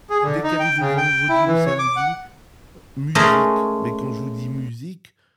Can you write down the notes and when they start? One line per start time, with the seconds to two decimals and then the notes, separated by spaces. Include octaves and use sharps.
0.10 G#4
0.23 D3
0.44 D#4
0.59 G5
0.80 C#3
0.97 G5
1.29 E4
1.47 E3
1.66 C#5
1.79 D6
1.96 F#5
3.15 G#3 A3 C#4 G#4 A#4